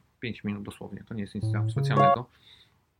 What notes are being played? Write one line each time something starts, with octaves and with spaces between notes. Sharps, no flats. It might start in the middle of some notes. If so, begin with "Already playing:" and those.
A2
C#3
C#5 F5